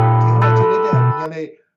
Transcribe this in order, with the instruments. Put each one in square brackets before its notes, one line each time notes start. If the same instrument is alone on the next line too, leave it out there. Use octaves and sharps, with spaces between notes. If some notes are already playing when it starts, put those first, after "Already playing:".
Already playing: [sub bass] A#2 [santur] D#4 F4 G4 A4 B4
[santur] A4 B4
[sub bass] B2